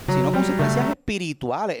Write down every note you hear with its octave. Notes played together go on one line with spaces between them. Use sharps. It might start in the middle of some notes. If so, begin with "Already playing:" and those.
C#3 F#3
F#3 G3
C#3 A3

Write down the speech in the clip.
sino consecuencias espirituales.